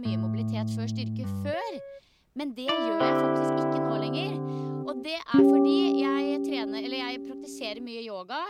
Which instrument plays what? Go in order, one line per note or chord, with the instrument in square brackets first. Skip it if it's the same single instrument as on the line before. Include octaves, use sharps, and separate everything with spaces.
[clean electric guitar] A2
G2
C#5
[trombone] E4 [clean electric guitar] D5
[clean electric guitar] D3 [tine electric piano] C4 G4
[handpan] C#4 G4